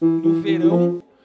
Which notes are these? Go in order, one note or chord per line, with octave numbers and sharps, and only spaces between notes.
E3
E3
E3
E3
F3